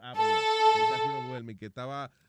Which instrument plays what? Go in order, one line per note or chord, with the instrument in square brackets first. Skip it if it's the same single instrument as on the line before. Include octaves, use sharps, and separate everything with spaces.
[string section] A4